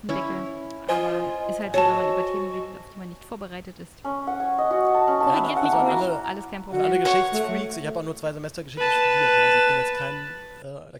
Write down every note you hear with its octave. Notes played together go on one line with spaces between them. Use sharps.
C#4 E4
F4 C5 D#5 G#5
F#4 A4 C#5 A5
C#4
F#5
G#5
D#5
F#4
A5
C#4
A5
E4
F#5
A#3
F#4
F#4
C#5 F#5
A3
B4 A5